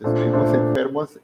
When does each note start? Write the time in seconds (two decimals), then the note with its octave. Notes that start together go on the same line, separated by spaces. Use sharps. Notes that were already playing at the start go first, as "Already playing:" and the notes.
0.04 A#2 A3 D4 A4 C5
0.33 A#2 A3 D4 A4 C5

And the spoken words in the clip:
estuvimos enfermos,